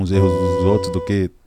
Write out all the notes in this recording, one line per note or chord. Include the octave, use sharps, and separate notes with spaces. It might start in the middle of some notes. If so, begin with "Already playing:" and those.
F#2 B4